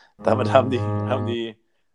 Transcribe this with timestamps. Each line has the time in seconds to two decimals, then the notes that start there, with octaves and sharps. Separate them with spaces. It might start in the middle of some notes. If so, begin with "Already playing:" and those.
0.21 G#2
0.72 G#2